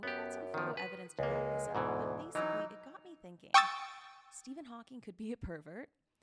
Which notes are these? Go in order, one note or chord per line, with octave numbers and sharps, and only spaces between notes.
F#2 B3 G4
D#3 F3
B4
C#2 G#3 A#3
D2 G#2 B2 E3
E3 F#3 D#4
G5 C#6 D#6 E6 A6